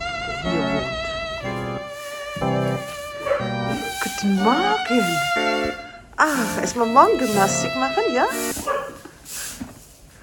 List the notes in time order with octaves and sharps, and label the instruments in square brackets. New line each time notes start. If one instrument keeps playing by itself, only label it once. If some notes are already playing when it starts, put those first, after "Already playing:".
Already playing: [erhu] F5
[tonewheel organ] F#3 A3 C#4 [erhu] E5
[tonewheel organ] B2 G3 C4 F4 G#4 [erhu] D5
[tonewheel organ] C3 E3 G3 C4
[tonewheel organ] B2 G3 A#3 [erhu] G5
[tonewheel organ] F#3 A#3 D4 [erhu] F#5
[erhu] F5
[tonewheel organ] A3 D4 F#4 A4 C5
F3 A3 D4
[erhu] E5
[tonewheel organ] C#3 F3 A#3
A#3 D4 F#4 A#4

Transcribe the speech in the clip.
der hier wohnt. Guten Morgen. Ach, erstmal Morgengymnastik machen, ja?